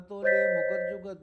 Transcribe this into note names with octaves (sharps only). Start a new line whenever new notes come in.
C5 C#5 D#5 G6 A6 B6